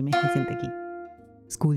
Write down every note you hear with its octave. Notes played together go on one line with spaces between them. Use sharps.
F4